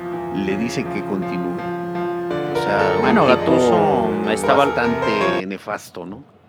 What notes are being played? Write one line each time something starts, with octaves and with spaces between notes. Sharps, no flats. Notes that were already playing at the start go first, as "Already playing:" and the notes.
Already playing: E2 F3
E2
C#3
F3
F3
F3
F3
D3 D5
A#4
F#2
A4
F3 G#4
D5
D3 D#5
A#4
E2
E2
A4
A#4
E2 A4
A#4
C3 A#4
C5
F3 C#5